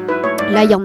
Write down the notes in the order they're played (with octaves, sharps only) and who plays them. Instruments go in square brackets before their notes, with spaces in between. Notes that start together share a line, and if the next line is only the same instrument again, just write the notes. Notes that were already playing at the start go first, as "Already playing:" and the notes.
Already playing: [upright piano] G#2 F#3
[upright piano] E4 [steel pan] B4
[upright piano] A3 [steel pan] C#5
[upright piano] G#2 [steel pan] D5
[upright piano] G#3 [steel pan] E5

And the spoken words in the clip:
Là, il y en